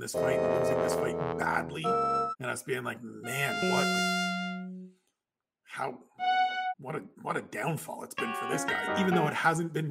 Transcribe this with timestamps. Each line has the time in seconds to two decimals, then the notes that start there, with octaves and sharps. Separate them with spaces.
0.14 E2 C3 A4 D#5
1.84 C#2 A#3 A#4 E6
3.26 F5
3.62 F#3
6.22 F#5
8.18 F#4 G4 C#5
8.51 C#4 F4
8.68 A#4 F#5 G6 A#6 B6
8.87 G2 D#4 G4
9.12 F3 G3 A3 G#4 F#5